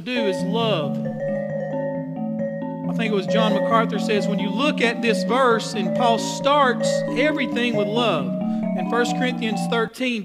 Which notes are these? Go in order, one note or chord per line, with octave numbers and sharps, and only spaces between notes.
C4 C#5
F3
D3
A3
D#3 C5
C#5
G#3
D5
D#3 C#5
C5
C4 C#5
E3
A3
E3 C#5
C4
F3
G#3
F3 C#5
C5
C4 C#5
F3
A3
F3 D5
C4
F#3
A#3
F#3 C#5
C#4
E3 C5
A3
D5
E3 C#5
C#4
E3
A3
C#5
E3 D5
D4
D4
G#3
D#3 D#5
B3
F#3
A3
F#3 E5
F#5
D4
F#5
F3 F#5
A#3
F3 G5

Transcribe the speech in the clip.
do is love. I think it was John MacArthur says, when you look at this verse, and Paul starts everything with love. In 1 Corinthians 13,